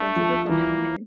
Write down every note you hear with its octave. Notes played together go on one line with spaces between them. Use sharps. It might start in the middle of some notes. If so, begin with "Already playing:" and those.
Already playing: A3 D4
F3
E3 A#3